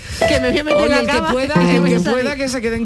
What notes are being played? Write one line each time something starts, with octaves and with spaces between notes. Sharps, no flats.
E5
D5
F3